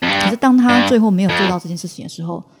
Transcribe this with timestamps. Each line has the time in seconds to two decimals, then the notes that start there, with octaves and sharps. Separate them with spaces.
0.03 F2
0.09 G2
0.69 G2
1.29 F2